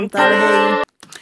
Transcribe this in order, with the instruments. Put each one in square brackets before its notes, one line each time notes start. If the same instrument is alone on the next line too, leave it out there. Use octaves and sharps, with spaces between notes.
[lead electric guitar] D4 [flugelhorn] A4 [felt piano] C5 A5 G6 [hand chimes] C#5 C6 A#6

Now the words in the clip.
samtalet, hej.